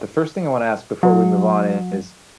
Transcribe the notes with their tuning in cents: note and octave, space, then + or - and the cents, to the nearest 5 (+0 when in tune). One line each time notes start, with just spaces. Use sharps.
F#3 -35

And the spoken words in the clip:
The first thing I want to ask before we move on is